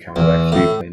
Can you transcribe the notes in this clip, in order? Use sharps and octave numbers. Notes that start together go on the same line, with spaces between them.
E2
A2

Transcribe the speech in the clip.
coming back through, we plan